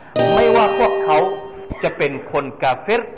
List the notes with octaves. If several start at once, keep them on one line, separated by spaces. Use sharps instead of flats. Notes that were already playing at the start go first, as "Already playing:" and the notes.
G4 D#5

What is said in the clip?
ไม่ว่าพวกเขาจะเป็นคนกาเฟร